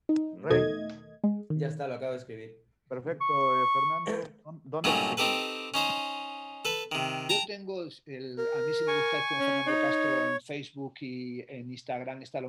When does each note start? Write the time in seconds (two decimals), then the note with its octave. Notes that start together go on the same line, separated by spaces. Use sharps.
0.09 D#4
0.50 E2 B2 D#3 A3 D#5 G#6
1.24 G#3
1.50 D#3
3.21 C#6
4.84 G2 A#2 F#3 A3 C#4 D#4
5.17 C4 D#4 G4 A4 B4
5.74 C#4 D#4 C5
6.65 A4 B4
6.92 C3 D#3
7.29 G5 A5 A#5
8.38 A#4
8.88 G#5 C#6
9.39 C#4
9.67 D#4 C#5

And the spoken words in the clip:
Rey. Ya está, lo acabo de escribir. Perfecto, eh, Fernando, ¿dónde te seguimos? Yo tengo, a mí si me buscáis como Fernando Castro en Facebook y en Instagram está lo